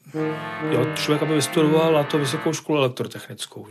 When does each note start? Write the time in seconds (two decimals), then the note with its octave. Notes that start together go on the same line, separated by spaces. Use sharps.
0.14 A2 D#3 F3 A3
0.60 G2 D3 D#3 G3
1.07 D#3 A3 C4 F4
1.53 G2 D3 F3 G3
1.99 A#2 F3 A3 D4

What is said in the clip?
jo, člověk, aby vystudoval na to vysokou školu elektrotechnickou.